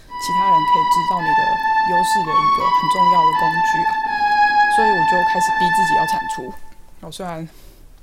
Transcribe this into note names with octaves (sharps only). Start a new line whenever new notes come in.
B5
A5
A5
C#6
B5
A5
G#5
A5
A5